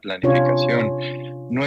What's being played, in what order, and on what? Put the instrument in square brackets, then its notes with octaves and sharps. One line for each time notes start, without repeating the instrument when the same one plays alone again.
[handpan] C3 C#4 D4 F4 C#5